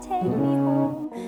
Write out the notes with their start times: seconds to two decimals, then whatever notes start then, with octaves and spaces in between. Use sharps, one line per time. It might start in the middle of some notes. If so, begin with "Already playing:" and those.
0.21 F#3
0.26 B2
0.31 A3
0.36 C#3